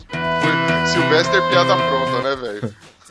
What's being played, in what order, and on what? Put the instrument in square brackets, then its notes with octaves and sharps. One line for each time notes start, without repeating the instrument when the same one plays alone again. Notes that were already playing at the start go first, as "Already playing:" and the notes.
[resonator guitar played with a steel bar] E2 [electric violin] B4
[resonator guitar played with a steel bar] C3 E3
E2
C3 E3
[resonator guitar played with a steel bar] E2 [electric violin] C5
[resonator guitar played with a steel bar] C3 E3
E2
C3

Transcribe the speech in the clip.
Foi Sylvester piada pronta, né, velho?